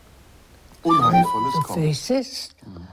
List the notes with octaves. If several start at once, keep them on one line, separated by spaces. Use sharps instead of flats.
D6
D#6
G5
B5